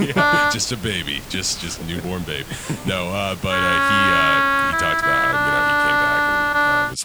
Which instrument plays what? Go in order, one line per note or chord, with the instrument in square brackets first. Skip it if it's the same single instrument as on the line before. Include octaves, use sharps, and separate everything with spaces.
[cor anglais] D4
C#4
E4
E4
D4
D4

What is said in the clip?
yeah, just a baby, just just newborn baby. No, uh, but uh, he uh, he talked about how you know he came back and uh, was